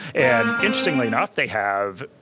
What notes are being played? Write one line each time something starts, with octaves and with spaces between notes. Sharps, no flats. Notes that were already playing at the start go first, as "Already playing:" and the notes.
A#3
C4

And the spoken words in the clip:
And interestingly enough, they have